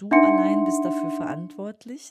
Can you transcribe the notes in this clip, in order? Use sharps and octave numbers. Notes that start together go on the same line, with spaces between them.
D4 D#4 E5 F#5 C6 C#7